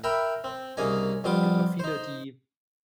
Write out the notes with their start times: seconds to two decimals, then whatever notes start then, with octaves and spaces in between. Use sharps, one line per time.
0.04 A#4 E5 G5 B5
0.44 C4
0.77 C2 C#3 A#3 D#4 G#5
1.24 F2 G3 B3 F4 D6
1.79 D#4 C5